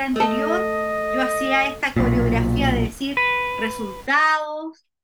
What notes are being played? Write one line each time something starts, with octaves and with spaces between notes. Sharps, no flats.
A3 A4 D#5
B1 A#2
B4